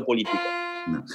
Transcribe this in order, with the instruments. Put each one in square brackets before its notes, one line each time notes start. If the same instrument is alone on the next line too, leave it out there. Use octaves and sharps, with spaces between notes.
[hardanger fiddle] F4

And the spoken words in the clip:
politică. Da.